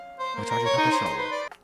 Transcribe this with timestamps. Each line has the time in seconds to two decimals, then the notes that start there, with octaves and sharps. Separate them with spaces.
0.19 C5
0.36 A#3
0.50 A#4
0.66 C#5
0.78 D#4
0.92 C5
1.05 C6
1.18 B4
1.32 D5